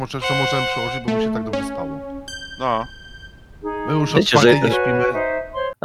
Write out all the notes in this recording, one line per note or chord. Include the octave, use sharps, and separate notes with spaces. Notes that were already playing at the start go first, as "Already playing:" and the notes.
C5 F#5
A3
C#4
G6
D#4 G#4
D5 G#5 A#5
F#4 B4 C#5 G#5
D#4 C5 E5
C5 C#5 C6